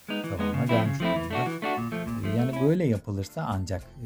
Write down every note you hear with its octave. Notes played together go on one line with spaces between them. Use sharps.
G#3 B3 D#4
E3
G#3 B3 D#4
C#3
F3 A3 C4 E4
C#3
F3 A3 C4 E4
E3
A3 D4 F#4
E3
A3 D4 F#4
A#2
F3 A3
A#2
F3 A3
A3
C#4 E4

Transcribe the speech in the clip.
kıvama gelmiş durumda. E, yani böyle yapılırsa ancak